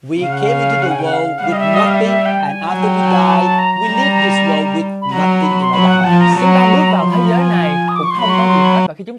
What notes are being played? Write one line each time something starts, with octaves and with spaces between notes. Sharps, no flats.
C#3 F5
F#5
F5
F#5
G#5
G5
F#5
F5
F#5
G3 F5
D#5
E5
D#5
F5
E5
E5
G5
G#5
F#3 G#5
G5
G5
A5
G#5
A5
A#5
G3
B5
F#3 A#5
B5
C6
F#3 B5
F#5
F3 A5
A#5
F#3 A5
A#5
B5
F3 C6
B5
A#5
A5
G#5
G#5
D#6
D6
C#6
C6
F#3 B5
C#6
C6
C6
B5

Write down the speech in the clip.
We came into the world with nothing, and after we die, we leave this world with nothing in our hands. Chúng ta bước vào thế giới này cũng không có gì hết và khi chúng